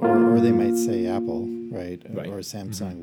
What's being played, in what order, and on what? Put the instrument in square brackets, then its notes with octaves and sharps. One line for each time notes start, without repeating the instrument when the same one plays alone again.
[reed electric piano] A#3 F4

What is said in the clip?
or or mm-hmm. they might say Apple, right, right. or Samsung mm-hmm.